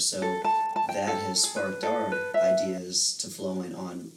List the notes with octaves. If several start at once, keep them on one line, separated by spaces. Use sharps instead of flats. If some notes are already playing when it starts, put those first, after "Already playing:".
A4
A5
A5
G5
A4
G#4
B4
A4
B4
E5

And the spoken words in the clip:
So that has sparked our ideas to flowing on.